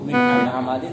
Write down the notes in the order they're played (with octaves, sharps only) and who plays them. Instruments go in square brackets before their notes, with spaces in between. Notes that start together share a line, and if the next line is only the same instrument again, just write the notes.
[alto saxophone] B3